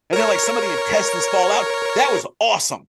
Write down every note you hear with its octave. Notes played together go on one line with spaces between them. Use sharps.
A#4 C#5